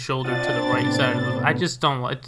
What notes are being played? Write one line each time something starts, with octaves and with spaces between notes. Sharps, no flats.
C4 D4 F4 D#5 F#5 A6
A2 C3 B3